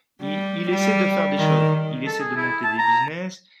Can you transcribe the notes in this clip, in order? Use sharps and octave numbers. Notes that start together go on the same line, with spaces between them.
G3
G3
D#3
A4
G#4
E4
A5
A#5